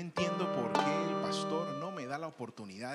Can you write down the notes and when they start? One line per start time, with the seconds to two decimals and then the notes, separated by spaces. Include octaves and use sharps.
0.17 D#3 G3 C5 D5
0.75 D4 G4 D5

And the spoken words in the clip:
entiendo por qué el pastor no me da la oportunidad